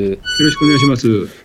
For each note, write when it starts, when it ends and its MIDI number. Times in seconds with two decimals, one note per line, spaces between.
0.25 0.52 90
0.56 0.87 85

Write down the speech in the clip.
よろしくお願いします。